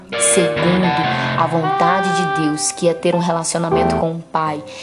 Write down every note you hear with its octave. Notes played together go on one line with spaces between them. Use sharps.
A#4 D5
D#2 E3
F#5 A5
C3 A3
G4
A5
E2 A3 G4 G5 C6